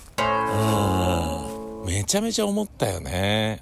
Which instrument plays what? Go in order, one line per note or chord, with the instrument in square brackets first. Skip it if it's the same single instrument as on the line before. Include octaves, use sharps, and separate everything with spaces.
[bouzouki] A2 C#4 C5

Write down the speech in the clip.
うん。めちゃめちゃ思ったよね。